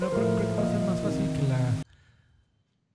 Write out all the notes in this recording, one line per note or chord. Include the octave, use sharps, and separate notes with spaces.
C5
A2 F3 A#4
A#2 F3 D#5
C3 D#3